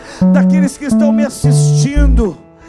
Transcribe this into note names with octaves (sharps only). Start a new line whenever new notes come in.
F#3
A3
D3
A1